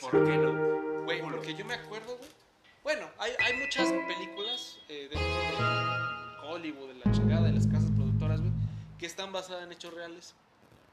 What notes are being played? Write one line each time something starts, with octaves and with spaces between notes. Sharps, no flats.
D#3 G4 A#4
B6 D#7 E7
C#4 E4 C5
E2 E3 G#4 C5
A#2 D#5 F6
G#1 A2 G#3